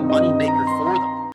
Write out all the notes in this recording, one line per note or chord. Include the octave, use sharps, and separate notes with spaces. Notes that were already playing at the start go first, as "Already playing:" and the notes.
Already playing: G2 D#3 C4 D#4
D#5
A#5
C6
A#5